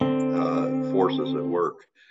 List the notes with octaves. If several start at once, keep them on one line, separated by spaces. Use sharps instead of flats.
D3 C4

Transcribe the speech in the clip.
uh, forces at work.